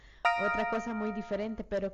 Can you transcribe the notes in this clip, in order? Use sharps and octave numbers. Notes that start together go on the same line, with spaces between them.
F5 A#5 D#6 F6 A#6 D7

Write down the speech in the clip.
otra cosa muy diferente, pero